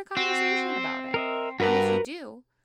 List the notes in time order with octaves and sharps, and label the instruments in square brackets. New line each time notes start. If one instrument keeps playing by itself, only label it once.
[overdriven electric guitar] C4 [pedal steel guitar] F#4
[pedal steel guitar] A#4 D#5 E5
[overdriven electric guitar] G2 [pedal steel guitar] F#4 B4 F#5 [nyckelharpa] A#4